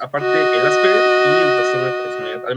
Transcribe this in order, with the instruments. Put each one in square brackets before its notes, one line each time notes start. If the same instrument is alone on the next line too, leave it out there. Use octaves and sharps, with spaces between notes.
[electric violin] F#4 D#5